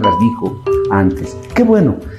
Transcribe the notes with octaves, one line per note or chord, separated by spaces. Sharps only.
B5
G4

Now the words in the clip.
las dijo antes. Qué bueno,